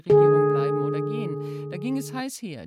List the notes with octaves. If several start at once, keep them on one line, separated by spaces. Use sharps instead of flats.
D3 G#4